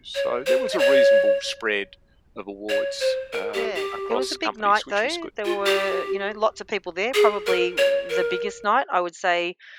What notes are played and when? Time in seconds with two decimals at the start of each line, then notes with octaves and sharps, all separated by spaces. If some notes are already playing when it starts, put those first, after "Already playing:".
0.15 C#5
0.46 C5
0.72 D#5
0.79 C#5
2.69 C#5
3.01 C5
3.33 A#4
3.54 G4
3.76 G4
5.45 F4
5.66 G4
7.14 G#4
7.46 A#4
7.78 C#5
8.10 A#4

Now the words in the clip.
So there was a reasonable spread of awards um, Yeah, it was a big night though. There were, you know, lots of people there. Probably the biggest night I would say